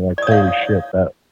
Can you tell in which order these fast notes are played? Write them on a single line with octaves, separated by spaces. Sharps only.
D5 D#6 C#5 F5